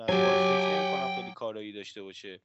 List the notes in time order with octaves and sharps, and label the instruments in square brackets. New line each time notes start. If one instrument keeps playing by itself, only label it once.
[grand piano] F#3 [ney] G4 [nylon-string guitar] C#5 [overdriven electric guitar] G5 G#5